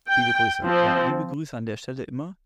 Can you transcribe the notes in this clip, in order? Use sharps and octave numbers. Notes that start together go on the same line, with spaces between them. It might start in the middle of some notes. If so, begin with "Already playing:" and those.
G5
F3 C4